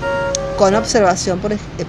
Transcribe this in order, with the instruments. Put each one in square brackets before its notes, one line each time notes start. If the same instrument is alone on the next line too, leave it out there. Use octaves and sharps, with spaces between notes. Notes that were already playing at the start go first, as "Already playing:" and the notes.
[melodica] A#4 A#5 [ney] C#5
[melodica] G4
[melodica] A3 A#4 F5 [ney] C#5